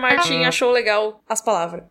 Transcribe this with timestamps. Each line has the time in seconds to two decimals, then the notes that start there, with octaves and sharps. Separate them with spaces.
0.10 C#4
0.18 F4
0.25 E3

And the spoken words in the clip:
Martin achou legal as palavras.